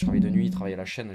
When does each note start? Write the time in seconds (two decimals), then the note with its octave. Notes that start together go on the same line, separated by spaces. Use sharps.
0.02 F#3
0.07 B3
0.12 G#3
0.17 F#3